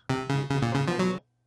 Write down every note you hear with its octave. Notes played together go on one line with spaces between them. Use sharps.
C3
C#3
C#3
A#2
C#3
F3
F#3